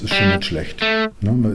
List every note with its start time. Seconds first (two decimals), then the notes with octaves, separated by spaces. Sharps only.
0.12 G3
0.82 A3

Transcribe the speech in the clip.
ist schon nicht schlecht. Ne? Man